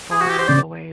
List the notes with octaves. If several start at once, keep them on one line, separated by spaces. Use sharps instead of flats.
G#4
F#4
G4
C5
C#3 D5